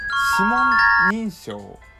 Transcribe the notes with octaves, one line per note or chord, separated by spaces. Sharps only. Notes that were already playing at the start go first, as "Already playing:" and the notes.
Already playing: G#6
C#6 F6
A#5
C#6 F6
A6
A#5 G#6 A#6